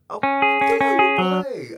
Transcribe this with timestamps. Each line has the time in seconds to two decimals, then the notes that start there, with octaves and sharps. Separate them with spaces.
0.23 C#4
0.42 G#4
0.61 C#4
0.81 C#4
0.99 G#4
1.18 F#3